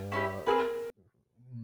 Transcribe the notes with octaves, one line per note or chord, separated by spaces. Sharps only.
A3 C#4 E4 G4
C4 D#4 G#4 A#4 B4